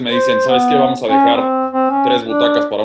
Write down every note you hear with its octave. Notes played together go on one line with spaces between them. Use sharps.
C5
B3
C#4
C4
C4
C#4
D4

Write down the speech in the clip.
me dicen, ¿sabes qué? Vamos a dejar tres butacas para